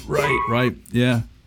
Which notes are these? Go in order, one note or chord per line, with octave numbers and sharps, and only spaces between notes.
G#4
B5
C#6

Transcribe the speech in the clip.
right, right, yeah.